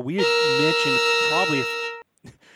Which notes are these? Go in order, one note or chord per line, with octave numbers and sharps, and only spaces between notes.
A#4 E6